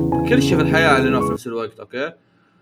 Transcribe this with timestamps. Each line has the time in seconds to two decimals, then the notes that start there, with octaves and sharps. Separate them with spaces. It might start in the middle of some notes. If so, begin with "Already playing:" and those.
Already playing: E2 C#3
0.12 E2 G#5
0.32 C#3
0.52 E2
0.71 G#3
0.90 G#3
1.10 G#3
1.20 C#6